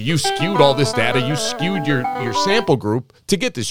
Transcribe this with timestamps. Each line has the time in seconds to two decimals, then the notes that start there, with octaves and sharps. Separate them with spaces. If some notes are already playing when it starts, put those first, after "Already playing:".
0.10 A4
0.24 G4 G5
0.39 D4 E4
0.54 B3 B5
0.69 A3 A4
0.84 A3 A5
0.93 B3
1.00 A3 B4
1.12 B3 B4
1.21 A3
1.30 B3 D5
1.39 A3
1.45 B3 D5
1.57 A3 D4
1.75 D4
1.90 B4
2.04 B3 G5
2.15 B3
2.20 G4
2.25 B3
2.35 D4 B5
2.50 G4 E5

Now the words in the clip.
You skewed all this data. You skewed your your sample group to get this.